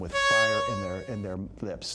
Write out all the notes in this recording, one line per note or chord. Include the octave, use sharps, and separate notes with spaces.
C#5